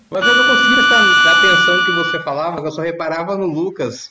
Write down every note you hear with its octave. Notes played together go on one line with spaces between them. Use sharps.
D6 F#6